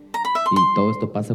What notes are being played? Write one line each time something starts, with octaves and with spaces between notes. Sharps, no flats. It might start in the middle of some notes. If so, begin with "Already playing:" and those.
A#5
B5
E5
C6
C6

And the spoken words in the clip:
Y todo esto pasa